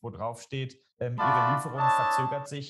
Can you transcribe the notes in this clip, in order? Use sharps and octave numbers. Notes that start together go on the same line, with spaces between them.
A3 F4 F#4 D5 A5 B5
D4 E4 C#5 D#5 A5